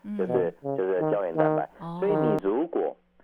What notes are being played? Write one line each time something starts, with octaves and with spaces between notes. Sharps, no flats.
B2
C#3
D#3
D#3
D#3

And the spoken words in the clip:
就是就是胶原蛋白。所以你如果